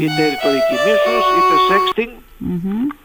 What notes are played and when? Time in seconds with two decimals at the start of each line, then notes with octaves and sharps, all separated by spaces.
0.08 F#5
0.40 E5
0.73 D5
1.04 F#4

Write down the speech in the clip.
Είτε ρητορική μίσους, είτε sexting, Μμμ.